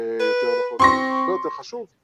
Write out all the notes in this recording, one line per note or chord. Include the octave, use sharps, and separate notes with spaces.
B4
C4 C6 C#6 A#6